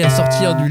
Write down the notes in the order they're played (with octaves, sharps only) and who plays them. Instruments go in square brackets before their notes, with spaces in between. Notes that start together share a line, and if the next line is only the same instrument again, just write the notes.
[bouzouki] C3